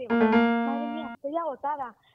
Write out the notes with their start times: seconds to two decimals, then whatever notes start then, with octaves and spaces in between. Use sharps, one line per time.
0.10 A#3
0.21 A3
0.32 A#3